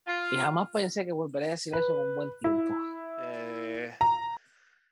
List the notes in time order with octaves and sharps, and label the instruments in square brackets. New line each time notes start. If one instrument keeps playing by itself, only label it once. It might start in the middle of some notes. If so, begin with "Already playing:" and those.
[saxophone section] F4
[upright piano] B4
E4
A#5